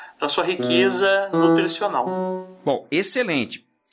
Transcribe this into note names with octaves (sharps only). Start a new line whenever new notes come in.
B2
E3
F#3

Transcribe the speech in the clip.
pela sua riqueza nutricional. Bom, excelente.